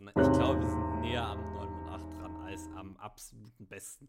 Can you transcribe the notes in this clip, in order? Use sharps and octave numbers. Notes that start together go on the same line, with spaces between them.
E1 G#2 C3 C4 C#5 F#6